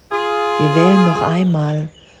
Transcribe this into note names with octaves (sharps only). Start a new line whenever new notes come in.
F4 G#4